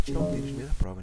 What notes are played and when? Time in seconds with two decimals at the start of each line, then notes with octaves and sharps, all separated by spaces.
0.08 C#3
0.19 F2
0.31 C#3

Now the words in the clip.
tirar o tênis no meio da prova,